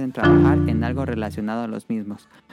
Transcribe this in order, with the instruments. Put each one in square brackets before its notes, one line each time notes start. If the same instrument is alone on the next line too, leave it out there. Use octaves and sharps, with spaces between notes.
[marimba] F2 D3 F3 D4 F4